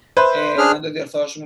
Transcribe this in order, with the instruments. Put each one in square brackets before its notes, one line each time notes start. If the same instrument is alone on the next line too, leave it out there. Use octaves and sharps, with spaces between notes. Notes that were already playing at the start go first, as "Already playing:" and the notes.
[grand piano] B4 C5 E5
[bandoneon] D4 G#4 F6